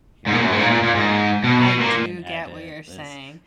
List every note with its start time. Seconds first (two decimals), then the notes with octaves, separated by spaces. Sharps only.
0.27 G#2
0.33 A#2
0.43 F#2
0.52 G#2
0.61 A#2
0.71 A#2
0.83 A#2
0.95 G#2
1.44 B2
1.61 B2
1.80 A#2